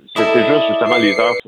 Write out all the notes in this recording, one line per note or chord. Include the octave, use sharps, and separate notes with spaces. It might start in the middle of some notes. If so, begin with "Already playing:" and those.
E4 A4 D5 D#5
B4 C7 C#7